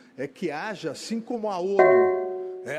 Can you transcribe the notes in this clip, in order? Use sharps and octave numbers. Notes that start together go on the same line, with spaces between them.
F#4 G4 C#5 D#5 E5 F#5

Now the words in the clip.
é que haja, assim como a ONU, é,